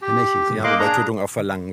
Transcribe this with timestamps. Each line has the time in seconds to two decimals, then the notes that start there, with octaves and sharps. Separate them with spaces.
0.02 G4
0.64 A#3 D#5 F5 C6 D6 F#6
0.79 D4 G#4 A#5